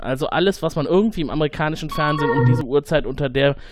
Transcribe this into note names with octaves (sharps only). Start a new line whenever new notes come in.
C#6
A#4
B2